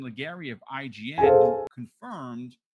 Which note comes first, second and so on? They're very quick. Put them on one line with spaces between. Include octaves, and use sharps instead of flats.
G#5 G#4 A4 F5 C5